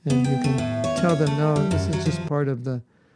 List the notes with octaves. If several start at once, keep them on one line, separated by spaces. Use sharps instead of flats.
B3
G5
A3
A2
C#5
C#4
C#5
A3
G3
F#2
F#3
F3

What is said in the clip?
And you can tell them, no, this is just part of the